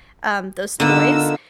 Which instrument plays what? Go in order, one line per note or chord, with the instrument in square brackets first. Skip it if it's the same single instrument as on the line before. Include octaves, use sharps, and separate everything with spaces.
[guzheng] D3 [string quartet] B3 E6 [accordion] D#4 F4 A#4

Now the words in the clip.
um, those toys,